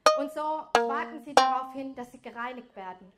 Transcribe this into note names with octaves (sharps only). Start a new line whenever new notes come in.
D#5
A#3
C4